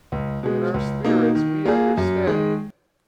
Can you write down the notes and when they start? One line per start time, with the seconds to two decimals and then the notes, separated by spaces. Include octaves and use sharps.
0.12 C#2
0.43 B2 G#3
0.74 C#2
1.04 B2 A#3 D#4
1.35 D#3
1.65 A#3 F4 G#4
1.97 F#2
2.27 D#3 G#3